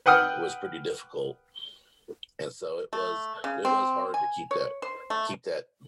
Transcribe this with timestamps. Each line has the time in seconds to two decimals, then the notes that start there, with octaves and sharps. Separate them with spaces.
0.06 B4 F#5 G5 D#6 F6
2.93 A3
3.44 C#3
3.65 C4
4.14 G#5
4.51 C#5
4.82 C5
5.10 A3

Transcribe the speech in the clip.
was pretty difficult. And so it was it was hard to keep that keep that